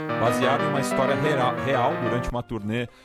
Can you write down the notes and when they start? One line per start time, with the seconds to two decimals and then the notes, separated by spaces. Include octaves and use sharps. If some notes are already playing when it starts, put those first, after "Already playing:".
Already playing: D#3
0.09 A#2 D5
0.25 B3 D#5
0.42 A#2 C#5
0.59 G3 D5
0.75 B3 D#5
0.91 G3 E5
1.02 D#5
1.08 C#3 D5
1.24 E3 D#5
1.40 A#2 D5
1.57 A#3 C#5
1.73 A#2 D#5
1.90 F3 D#5
2.02 D#5
2.06 C3 D5